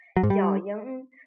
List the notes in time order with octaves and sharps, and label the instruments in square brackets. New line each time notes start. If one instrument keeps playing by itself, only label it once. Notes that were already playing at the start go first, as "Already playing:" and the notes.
[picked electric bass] F#3
G#2
G3